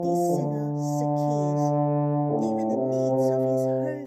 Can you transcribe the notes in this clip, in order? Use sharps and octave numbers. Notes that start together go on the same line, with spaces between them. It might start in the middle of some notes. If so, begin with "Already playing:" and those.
Already playing: F3
D3
A2
C3
C3